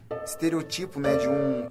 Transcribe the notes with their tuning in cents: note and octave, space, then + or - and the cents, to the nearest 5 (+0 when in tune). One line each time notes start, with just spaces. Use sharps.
A4 +0 D#5 -45
A3 +40 D5 +0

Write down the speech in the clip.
estereotipo, né, de, um,